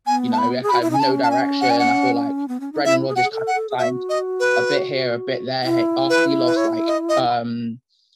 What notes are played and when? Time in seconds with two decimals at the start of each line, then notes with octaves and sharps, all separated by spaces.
0.07 B3 G#5
0.32 A5
0.38 B5
0.63 G#4
0.69 F#4 B5
0.81 E4
0.90 D#4 G#5
1.00 C#4 A5
1.23 A5
1.31 G#5
1.61 F#5
1.70 G#5
1.79 F#5
2.48 B3
2.60 C#4
2.73 D#4
2.85 E4 E5
3.09 G#4
3.16 F#4 F#5
3.23 G#4
3.32 A4
3.47 F#5
3.55 A4
3.70 G#4
3.78 F#4 E5
4.09 D#5
4.40 B4
5.64 E4
6.10 B4
6.46 B4
6.57 C#5
6.87 D#5
7.09 D#5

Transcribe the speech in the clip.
You know, we had kind of no direction. I feel like Brendan Rodgers kind of signed a bit here, a bit there. After he lost like um,